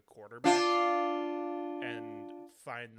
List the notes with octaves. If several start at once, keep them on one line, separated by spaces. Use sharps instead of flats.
D4 F4